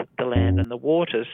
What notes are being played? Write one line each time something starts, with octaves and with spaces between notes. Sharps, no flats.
F#2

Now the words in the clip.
the land and the waters.